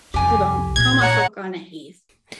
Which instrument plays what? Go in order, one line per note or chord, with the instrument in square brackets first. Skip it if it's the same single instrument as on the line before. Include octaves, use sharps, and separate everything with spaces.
[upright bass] C2 F2 [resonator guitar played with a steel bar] G4 G#5
[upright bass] A#2 [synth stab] G#6
[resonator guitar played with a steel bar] C#5 A#5 [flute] F#5